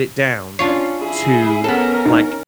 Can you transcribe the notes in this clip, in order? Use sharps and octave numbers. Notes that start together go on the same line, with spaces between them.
C#4 D4 F4 C#5 C7
E4 G#4
B3 C#4 A4 A#4
D#4